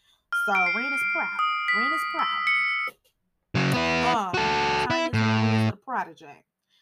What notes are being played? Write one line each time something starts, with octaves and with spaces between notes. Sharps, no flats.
F6
D7
C7
D#6
B6
E6
C#7
C#3 F#3
B3 E4
F#4 A4
E4
A2